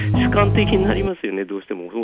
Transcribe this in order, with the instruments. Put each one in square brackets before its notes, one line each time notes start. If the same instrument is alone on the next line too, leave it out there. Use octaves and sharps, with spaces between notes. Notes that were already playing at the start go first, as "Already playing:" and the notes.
Already playing: [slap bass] G#2
G#1 F#3 B3
G#1
E3 G#3
G#1